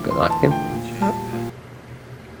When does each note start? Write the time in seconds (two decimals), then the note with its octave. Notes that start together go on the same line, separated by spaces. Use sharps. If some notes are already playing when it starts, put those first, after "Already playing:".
Already playing: E2 D3 F3 A3 D6
0.10 E2 C6
0.30 A5
0.41 D3 F3 A3
0.51 G5
0.71 A#2
1.02 G3 A5
1.33 A#2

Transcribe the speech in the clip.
bit like him. Yeah.